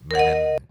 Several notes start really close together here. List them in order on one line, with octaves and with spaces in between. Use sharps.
A#4 F#5 D#5